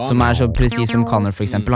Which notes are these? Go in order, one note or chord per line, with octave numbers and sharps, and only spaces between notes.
E2
D#1
A#3
A#3